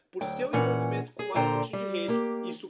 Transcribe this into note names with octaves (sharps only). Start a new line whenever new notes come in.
D2 F#3 G5
A#2 E3 C#4 F#5
G#4
A#2 D3 C5 G5 A#5
G3
A#3 G4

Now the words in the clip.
por seu envolvimento com marketing de rede, isso